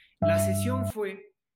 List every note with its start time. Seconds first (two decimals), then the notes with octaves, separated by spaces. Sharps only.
0.22 G2 E5